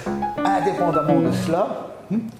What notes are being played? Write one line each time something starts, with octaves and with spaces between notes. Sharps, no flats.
C#2
G#5
D4
G#5
D4
E6
E3
F#2